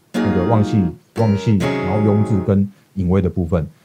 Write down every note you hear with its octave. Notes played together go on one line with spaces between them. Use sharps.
F#3 A#3 D#4 F4 G#4
F#2 F#4 A#4
C3 D#3 F#3 C#4 G#4